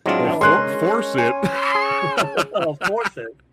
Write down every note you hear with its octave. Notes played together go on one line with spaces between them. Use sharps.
A2 F#3 G#3 C4 D4 F4
G#3 C#4 G#4 A#4 C6 F#6
G#5
G#4